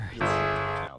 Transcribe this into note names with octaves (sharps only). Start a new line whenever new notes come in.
G1 G#4 E5